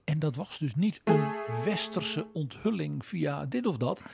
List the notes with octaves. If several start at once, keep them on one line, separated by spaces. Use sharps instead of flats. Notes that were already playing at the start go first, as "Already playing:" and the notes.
A3 G#4